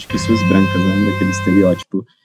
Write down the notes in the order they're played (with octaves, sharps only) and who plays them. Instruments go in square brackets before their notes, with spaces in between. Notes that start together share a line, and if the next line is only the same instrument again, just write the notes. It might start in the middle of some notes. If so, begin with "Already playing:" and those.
[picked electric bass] G2 E3 [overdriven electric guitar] C5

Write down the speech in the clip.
de pessoas brancas, né, daquele estereótipo